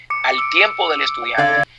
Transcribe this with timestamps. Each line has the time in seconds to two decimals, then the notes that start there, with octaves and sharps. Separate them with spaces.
0.10 D6 C#7
0.38 E6 D7
1.38 D3 D5 F5 G#6